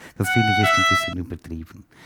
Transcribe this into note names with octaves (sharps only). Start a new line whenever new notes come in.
F#5
E5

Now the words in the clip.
Das finde ich ist ein bisschen übertrieben.